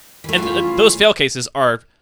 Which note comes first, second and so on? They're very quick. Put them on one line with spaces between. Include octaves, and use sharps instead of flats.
E3 A3 F#4 F4 C#4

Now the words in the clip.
and th- those fail cases are